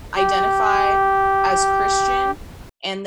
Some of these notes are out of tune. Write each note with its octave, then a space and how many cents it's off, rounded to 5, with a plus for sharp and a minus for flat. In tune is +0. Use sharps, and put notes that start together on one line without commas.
G4 -10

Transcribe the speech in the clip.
identify as Christian and